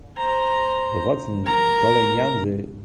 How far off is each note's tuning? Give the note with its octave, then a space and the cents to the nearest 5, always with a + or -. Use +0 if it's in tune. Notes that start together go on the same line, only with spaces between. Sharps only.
C5 +0 A#5 +0
A#4 +0 A#5 +0